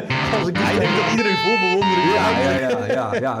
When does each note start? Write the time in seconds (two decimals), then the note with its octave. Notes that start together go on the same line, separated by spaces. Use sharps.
0.10 D2 C3
0.55 G2
0.84 D#3 F4
1.18 A4
1.82 F#2 A#5